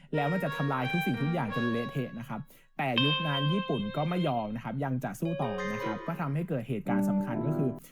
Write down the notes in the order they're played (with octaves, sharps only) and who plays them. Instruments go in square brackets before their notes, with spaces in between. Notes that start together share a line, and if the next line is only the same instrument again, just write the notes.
[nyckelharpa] A#4
C#5
G5
A#3
C#5
[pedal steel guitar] C5
[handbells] C#5
G#4 C5
C6 D#6 G6 A6 A#6 C7
E4 F#4 A#4 C5 C#5 B5
[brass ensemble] G3 D4
B2 D#3 G3 E4 F4 G4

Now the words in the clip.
แล้วมันจะทำลายทุกสิ่งทุกอย่างจนเละเทะนะครับแต่ยุคนั้นญี่ปุ่นก็ไม่ยอมนะครับ ยังจะสู้ต่อนะครับ ก็ทำให้เกิดเหตุการณ์สำคัญก็คือ